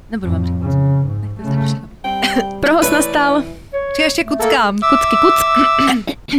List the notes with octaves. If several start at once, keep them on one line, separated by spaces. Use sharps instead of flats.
F2 A2
C#3
G#2
C#3 A3
G3 C4 G5
E3 A3 E4 B4 C#5 D5
C#5
A3
A#3 A4
E5 D6 E6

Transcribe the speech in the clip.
nebudu vám říkat, co mám. Nechte se překvapit. Prohos nastal. Či ještě kuckám. Kucky, kuck.